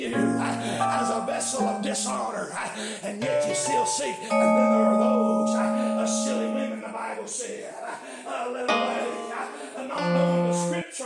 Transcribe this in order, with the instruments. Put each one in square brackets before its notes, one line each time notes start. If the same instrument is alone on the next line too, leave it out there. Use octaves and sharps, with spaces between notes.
[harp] A#2 C#4 G#4
E5 G5 A5 D6 D#6
G#3 G5
[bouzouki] D3
F#4
A5
[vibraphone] A3 C#5 D#5 G#5 D#6
[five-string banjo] G#3 A#3 D#5
[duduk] F3 [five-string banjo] D4